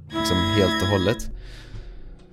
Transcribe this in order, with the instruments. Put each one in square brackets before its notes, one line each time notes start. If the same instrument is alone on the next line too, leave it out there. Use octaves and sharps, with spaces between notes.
[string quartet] D2 G#6 A#6 [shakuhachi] E4